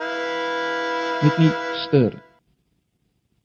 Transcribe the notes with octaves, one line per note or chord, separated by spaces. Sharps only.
E4 B4 F5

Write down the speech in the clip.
net nie stir.